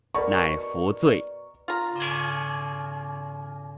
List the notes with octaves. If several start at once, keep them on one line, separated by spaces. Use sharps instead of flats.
B2 A#4 D5 C#6
F4 A#5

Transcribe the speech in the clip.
乃服罪。